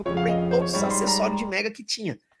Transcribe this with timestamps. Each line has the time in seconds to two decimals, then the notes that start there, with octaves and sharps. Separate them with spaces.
0.05 F2 C#3 F3 C#5
0.17 F5
0.29 D#5
0.51 C5
0.62 C#5
0.73 G#2 G3 C#5
0.90 C6
1.07 A#5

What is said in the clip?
Eu comprei todos os acessórios de Mega que tinha.